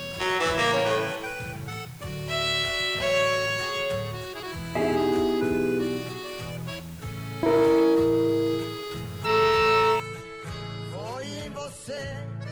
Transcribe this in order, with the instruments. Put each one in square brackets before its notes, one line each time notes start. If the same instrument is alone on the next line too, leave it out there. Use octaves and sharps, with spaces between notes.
[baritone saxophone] F#3
E3
A#3
C#4
A2
[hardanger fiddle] E5
C#5
[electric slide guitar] B3 D#4 E4 G4 G#4 E5
[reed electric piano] E4 A#4
[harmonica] A3 A#5 E6